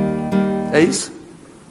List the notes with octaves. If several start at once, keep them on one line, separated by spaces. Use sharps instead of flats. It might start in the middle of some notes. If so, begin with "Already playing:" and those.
Already playing: D#2 D#3 G3 A#3
D#2 D#3 G3 A#3
D3 G3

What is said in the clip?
É isso?